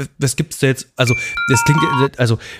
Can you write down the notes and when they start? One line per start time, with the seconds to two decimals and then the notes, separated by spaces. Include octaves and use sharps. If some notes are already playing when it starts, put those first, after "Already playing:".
1.07 D7
1.37 F6
1.54 A#5
1.78 C#6
1.93 B5